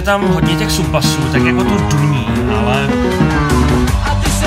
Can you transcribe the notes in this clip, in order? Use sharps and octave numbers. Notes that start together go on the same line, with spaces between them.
F#3
D#3
D#3
B2
G#2
A#2
B2
G#3
G#3
B3
F#3
D#3
D3
B2
D3
B2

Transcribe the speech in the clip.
tam hodně těch subbasů, tak jako to duní, ale...